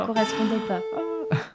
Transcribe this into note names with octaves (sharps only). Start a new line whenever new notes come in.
A4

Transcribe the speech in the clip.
Ça correspondait pas. Ah.